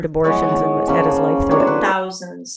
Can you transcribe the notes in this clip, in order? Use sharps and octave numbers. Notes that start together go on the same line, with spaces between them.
E3 G#3 B3 C#5
C#3 F3 A#3 C#4
A2 F#3 B3 D4 C#5
C5
B4